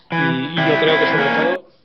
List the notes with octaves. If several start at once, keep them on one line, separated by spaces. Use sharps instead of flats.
E3
C3 E4 G4
C4 E4
E3
A#3 C#4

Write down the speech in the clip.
y, yo creo que sobre todo